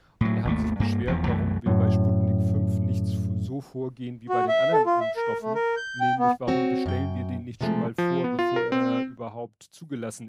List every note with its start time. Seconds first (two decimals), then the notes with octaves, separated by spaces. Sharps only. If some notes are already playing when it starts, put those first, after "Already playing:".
0.21 A2 F#3
0.45 G#1 D#2 A3
0.80 G2 A#3
1.07 E1 E2 F3
1.26 C2 F#2 E3 A3
1.66 F#2 A2
4.29 F#4
4.48 E5
4.73 A4
4.86 F4
5.00 E5
5.16 A#4
5.42 A3
5.55 A#4
5.77 G6
6.00 G5
6.19 B3
6.47 C4 F#4 C#5
6.86 F#2 G5
7.61 C3 F3 G#3 A3
7.98 F3
8.24 B3
8.39 F4
8.56 A#4
8.72 C4